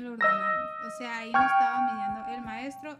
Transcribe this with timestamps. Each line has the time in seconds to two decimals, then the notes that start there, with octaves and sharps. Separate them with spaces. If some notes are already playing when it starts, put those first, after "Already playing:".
0.21 D#5 E6 A#6
1.34 G5 C#6 F6 G#6